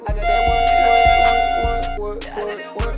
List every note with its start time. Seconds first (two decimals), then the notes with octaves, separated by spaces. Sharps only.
0.23 F5 F#5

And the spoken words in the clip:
I got that work, work, work, work, work, work, work.